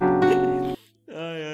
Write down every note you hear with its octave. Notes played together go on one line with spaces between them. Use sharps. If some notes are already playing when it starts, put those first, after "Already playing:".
Already playing: C#3 F#3 B3 D4 G4
F#4